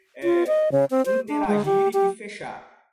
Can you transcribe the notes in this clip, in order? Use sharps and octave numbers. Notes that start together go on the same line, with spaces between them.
F4
D#5
C#3
C4
C5
D4
G#3
G4
G4